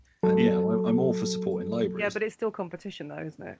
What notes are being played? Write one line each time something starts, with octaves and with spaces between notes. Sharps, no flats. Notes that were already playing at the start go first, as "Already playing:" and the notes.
F#3 A4